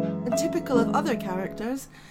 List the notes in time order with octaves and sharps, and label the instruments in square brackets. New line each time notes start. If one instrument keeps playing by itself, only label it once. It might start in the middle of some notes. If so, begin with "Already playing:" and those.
Already playing: [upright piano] F#2 E3 G#3 E5
E5
F#2 E3 G#3